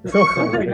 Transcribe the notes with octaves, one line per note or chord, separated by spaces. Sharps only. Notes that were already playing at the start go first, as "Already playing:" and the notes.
C#6